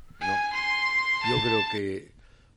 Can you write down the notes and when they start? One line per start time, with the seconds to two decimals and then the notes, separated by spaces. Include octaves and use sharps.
0.21 G#5
0.53 C6
1.23 A5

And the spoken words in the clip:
¿no? Yo creo que,